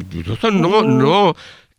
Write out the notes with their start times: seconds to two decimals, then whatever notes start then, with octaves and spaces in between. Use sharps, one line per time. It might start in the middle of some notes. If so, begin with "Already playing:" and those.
0.52 G3
0.58 A#3
0.64 E3
0.70 A3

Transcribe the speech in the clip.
Eso no, no.